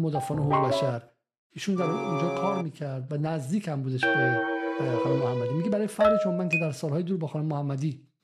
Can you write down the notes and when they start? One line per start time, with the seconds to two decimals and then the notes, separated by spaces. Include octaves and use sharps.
0.15 G5
0.33 D#1
0.50 G4 D#5 G5 A#5 C6 C#6
0.69 C#4 E5 B5
1.76 C#3 F#3 D6
4.03 E4 A#4 C#5 G5
4.45 B4
6.01 D#5 E6
6.53 D#7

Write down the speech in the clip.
مدافعان حقوق بشر ایشون در اونجا کار می‌کرد و نزدیک هم بودش به خانم محمدی. میگه برای فرد چون من که در سالهای دور با خانم محمدی